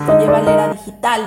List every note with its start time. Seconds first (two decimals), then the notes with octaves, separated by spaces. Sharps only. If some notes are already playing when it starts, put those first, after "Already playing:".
Already playing: D3
0.08 D#4 D#5
0.28 G#3 D5
0.47 A#4 D#5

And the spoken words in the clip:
conlleva la era digital.